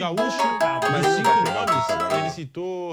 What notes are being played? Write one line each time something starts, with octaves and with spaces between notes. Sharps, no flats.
E4 G#5
G#4 C#5 A#5
E4 G#5
G#4 C#5 G5
G4 G5
A#4 C#5
G4 F5
A#4 C#5 E5
E4 F5
E5
G4 C#5 E5